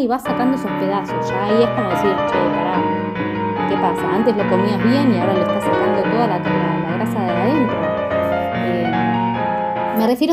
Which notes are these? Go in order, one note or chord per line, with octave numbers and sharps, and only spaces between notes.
F2 D3 F#3 D5
F2 D3 F#3
B2 G#3 A#4
B4
B2 G#3 D#5
D5
D#5
F2 D3 G#3 F5
D#5
D5
A#4
F2 D3 G#3 B4
B4
G#2 F#3 A#4
G#2 F#3 B4
A#4
F2 D3 F#3 G#4
G#4
A#4
F2 D3 F#3 F#4
G#4
A#2 F#3 B4
A#4
B4
A#2 F#3
G#2 F3 G#3 D5
D5
D5
G#2 F3 G#3 A#4
F#4
G#4
A#4
F2 D#3 F#3 B4
F2 D#3 F#3 B4
A#2 F#3
A#2 F#3 D5
B4
A#4
B4
F#2 F3 G#3 D5
D#5
D5
F#2 F3 G#3 D#5
F5
A#2 F#3
F#5
A#2 F#3 G#5
A#5
F2 F3 G#3 G#5
F2 F3 G#3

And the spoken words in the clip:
y va sacando esos pedazos, ya ahí es como decir, che, pará, ¿qué pasa? Antes lo comías bien y ahora le estás sacando toda la, grasa de adentro. Eh, me refiero